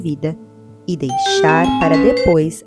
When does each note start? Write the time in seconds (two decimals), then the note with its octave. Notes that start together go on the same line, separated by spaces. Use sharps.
1.09 G5
1.26 G4
1.49 C4
1.64 G#5
1.81 C#4
1.94 B4
2.17 C5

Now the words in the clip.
vida e deixar para depois